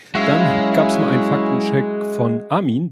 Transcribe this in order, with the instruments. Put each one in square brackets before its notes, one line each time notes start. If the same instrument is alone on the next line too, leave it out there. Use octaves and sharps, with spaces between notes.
[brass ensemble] F#3 C#4 E4 [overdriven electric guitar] G#3 [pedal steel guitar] F#4 E5 F5